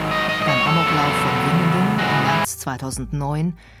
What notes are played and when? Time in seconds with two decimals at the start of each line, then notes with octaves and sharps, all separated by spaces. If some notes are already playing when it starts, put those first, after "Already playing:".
Already playing: G#2 D#3 F#3
0.11 D#5
0.29 D#5
0.42 D#5
0.49 C#5
0.67 A4
0.86 E2 C#3 F#3 B3
1.98 A2 E3 G#3 F#4
2.26 E4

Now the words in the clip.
Beim Amoklauf von Winnenden im März 2009